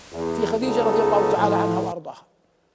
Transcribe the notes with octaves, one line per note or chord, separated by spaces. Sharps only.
E2
C#2 C#3 B3 D#4 A4
A2 F3